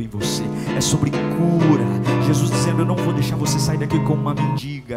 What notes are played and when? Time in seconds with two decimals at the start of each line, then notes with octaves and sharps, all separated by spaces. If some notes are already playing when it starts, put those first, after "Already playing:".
0.20 D3 G#3 B3 F4
0.66 D3 G#3 B3 F4
1.13 D3 G#3 B3 F4
1.59 B2 G3 D4 F4 B4
2.06 B2 G3 D4 F4 B4
2.51 B2 G3 D4 F4 B4
2.97 B2 G3 D4 F4 B4
3.44 C3 D#3 G#3
3.90 C3 D#3 G#3
4.37 C3 D#3 G#3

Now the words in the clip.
em você, é sobre cura. Jesus dizendo: Eu não vou deixar você sair daqui como uma mendiga,